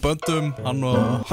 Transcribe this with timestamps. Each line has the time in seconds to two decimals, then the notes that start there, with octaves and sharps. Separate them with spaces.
0.22 B4 E5 F5 C6 C#6
0.58 A2
0.91 G#2 A3 B3 C5 D6 F#6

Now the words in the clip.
böndum. Hann og